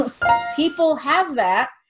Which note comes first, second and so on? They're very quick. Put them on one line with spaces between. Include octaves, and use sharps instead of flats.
F6 F5 A#5